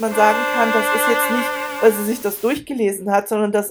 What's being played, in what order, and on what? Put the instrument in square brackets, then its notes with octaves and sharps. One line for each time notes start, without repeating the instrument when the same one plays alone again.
[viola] D4 C5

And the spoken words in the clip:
man sagen kann, das ist jetzt nicht, weil sie sich das durchgelesen hat, sondern das